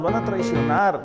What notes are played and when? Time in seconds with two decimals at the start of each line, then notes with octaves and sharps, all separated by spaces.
0.08 A#2 G#4
0.24 A#2
0.39 A#3
0.55 A#2